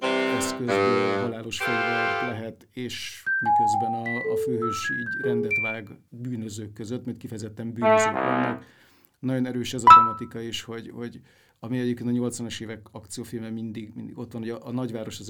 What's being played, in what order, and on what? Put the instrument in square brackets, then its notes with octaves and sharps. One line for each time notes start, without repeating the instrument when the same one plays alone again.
[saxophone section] C3 E3 G3 C4
G2
F4 G4 A4 B4 C5
[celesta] G6
G#5
G5
B6
A4
E6
G#6
G6
G#4
D7
[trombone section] A3
C2
[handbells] B5 E6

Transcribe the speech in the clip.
eszközből halálos fegyver lehet, és miközben a, a főhős így rendet vág bűnözők között, mert kifejezetten bűnözők vannak. Nagyon erős ez a tematika is, hogy, hogy ami egyébként a 80-as évek akciófilme mindig, mindig ott van, hogy a, a nagyváros az